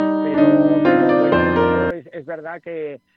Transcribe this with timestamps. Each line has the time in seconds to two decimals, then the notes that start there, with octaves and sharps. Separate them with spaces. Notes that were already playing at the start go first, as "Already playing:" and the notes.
Already playing: G3 D#4
0.34 D4
0.38 D3 D#4
0.85 C4 F4
1.09 D5
1.32 F2 C5
1.56 A#4